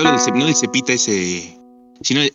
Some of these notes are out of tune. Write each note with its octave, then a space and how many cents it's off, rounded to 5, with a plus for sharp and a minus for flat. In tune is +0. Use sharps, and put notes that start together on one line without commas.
B3 +0 F#4 +0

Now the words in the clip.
hablo del no del cepita ese, sino el,